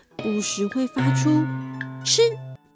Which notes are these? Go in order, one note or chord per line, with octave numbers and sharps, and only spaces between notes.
D#5
C3